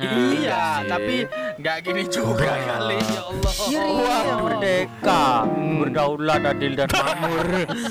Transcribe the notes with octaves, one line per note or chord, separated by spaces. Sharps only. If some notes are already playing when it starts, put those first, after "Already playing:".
F#4
C5
A#5
C5
D#5
F4 C#5
A#2 F5 C#6
D3 B3 D4 D#4 G#4 C5
D3 E3 F3 G3 D#4 G4
G#2 F3 E5 A6 C7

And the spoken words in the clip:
Iya, Iya sih. tapi nggak gini juga kali ya Allah. Kiri Waduh. merdeka, Hmm. berdaulat, adil dan makmur.